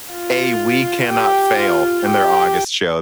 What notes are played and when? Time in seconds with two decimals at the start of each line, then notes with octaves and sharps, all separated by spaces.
0.11 F4
1.09 G4
1.57 F4
2.05 G4